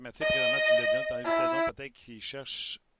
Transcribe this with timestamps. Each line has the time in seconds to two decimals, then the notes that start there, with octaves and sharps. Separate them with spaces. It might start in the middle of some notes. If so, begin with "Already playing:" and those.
0.21 D#5
1.25 E4